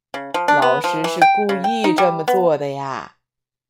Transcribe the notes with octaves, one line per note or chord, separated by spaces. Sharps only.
C#3
F3
D4
B3
F3
E3
G5
C#3
G5
D#4
G3
B3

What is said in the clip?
老师是故意这么做的呀。